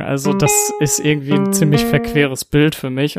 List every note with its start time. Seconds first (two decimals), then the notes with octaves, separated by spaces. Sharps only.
0.25 G3
0.46 G#4
1.31 G3
1.74 A#3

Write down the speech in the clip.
Also das ist irgendwie ein ziemlich verqueres Bild für mich.